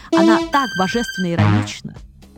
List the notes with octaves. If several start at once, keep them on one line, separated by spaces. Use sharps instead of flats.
E4
G6
G#2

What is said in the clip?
Она так божественно иронична.